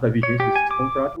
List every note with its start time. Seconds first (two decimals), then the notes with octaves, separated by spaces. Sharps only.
0.23 C#5
0.40 G4
0.56 G#5
0.71 D6